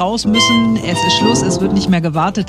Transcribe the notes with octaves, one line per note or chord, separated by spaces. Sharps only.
G2
A2 C6
A2
G2 A#5
A2
C2 C3
D2 D3
F2 F3
D2 D3